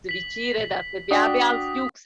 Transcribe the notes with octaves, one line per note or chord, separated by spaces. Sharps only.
B6 F#7
D4 F#4 G5 D#6 B6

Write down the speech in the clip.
de vicire da te biabi als jux